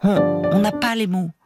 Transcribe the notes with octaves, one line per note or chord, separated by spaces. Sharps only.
G2 D3 F3 D5
D5
D4